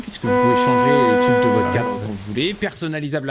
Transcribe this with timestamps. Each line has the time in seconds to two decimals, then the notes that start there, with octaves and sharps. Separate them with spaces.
0.25 B3 B4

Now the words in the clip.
puisque vous pouvez changer les tubes de votre ah cadre quand vous voulez, personnalisable